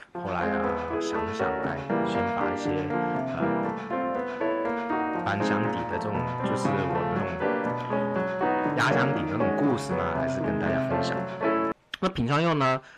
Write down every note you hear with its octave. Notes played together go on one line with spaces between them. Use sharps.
F3
G#3 C4 F4
B3
E4 G#4
A3
C#4 F#4 A#4
C#3
E3 G3 A#3
A#3
D4 G4
D3
F3 A#3
C3
E3 G3 A#3
A3
C4 F4
B3
E4 A4 C#5
A#3
D#4 F#4
F3
G#3 C4 D#4
A#2
F3 A3
B2
G3 C4
C#3
F3
A3
F#3
A#3 D4 G4 B4
B2
G#3 C#4
F#3
B3 D#4 F#4
D3
F#3 A#3 C#4
D#3
G#3 C#4 F#4
C#3
F#3 B3
C3
D#3 G#3
C3
F3 A3 C#4 F4
F#3
A3 C#4 E4 A4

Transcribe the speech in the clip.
后来啊想想，哎，先把一些呃班箱底的这种，就是我那种压箱底的那种故事呢，还是跟大家分享。那品川佑呢？